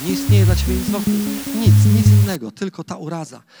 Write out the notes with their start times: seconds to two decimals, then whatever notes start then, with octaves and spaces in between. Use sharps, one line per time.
0.09 C#4
0.29 G#2
0.48 C#2
0.67 B3
0.88 G#3
1.07 G#3
1.26 C#4
1.46 C#4
1.66 G#2
1.85 G#3
2.05 G#2